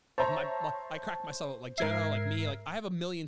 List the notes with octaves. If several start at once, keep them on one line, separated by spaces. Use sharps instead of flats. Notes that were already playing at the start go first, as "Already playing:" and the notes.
C5 C#5 E5 A5 A#5
G#2 A#4 E5 G#6 C7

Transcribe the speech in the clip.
Like my, my, I crack myself like Jenna, like me, like I have a million